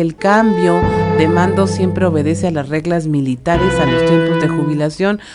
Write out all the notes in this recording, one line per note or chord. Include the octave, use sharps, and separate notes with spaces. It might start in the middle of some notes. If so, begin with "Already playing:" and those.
A4
G2 E3 F3
C2 F3 B4
E3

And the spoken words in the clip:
el cambio de mando siempre obedece a las reglas militares, a los tiempos de jubilación